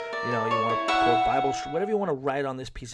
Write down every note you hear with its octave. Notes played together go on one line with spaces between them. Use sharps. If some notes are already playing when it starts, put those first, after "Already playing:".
Already playing: A#4 E5
D5
A4
C#5
E4
E4 E5 F#5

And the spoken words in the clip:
you know you want to quote Bible, whatever you want to write on this piece